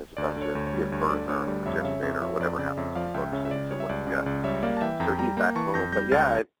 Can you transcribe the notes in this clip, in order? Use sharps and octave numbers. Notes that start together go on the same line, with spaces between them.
D2 D5
D3
C#5
D2
C#5
G3
D2 C#5
D3 D5
D2 C#5
C#5
G3 D5
F2 C#5 E5
F5
C#3 C#5 E5
F2 C#5 E5
F3 C#5 E5
F2 D5
C#3 D5
F2 C#5 E5
F3 D5 F5
C#2 E5 G5
C#3 C#5 E5
E5
C#2 D5
G3 C#5
E5
C#2 D5
C#3 D5
C#2 D5
G3 C#5 E5
A#3 D5 F5
A5
E3 E5 G5
F2 G5 A#5
G3 G5 A#5
A#3 G5 A#5
E3 A5 C#6
F2 G6 A#6
G3 G6 A#6
C#2 F6 A6